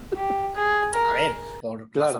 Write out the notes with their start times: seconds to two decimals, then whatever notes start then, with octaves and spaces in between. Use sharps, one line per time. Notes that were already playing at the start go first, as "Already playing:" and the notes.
0.16 G4
0.55 G#4
0.94 A#4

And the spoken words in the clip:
A ver, por claro.